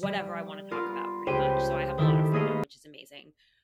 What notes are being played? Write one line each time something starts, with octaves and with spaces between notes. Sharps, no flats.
G3
B3 F4 A#4
C#2 G4 B4 C5 G5 D#7
D#3 E4 G4 A4
A3 A#3 G#4 B4 D#5 F5